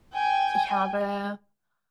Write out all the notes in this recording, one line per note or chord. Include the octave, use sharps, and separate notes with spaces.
G5 G#5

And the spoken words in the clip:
ich habe